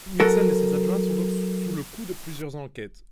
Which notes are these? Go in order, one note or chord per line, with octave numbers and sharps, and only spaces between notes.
F#3 F#4 A4 A#4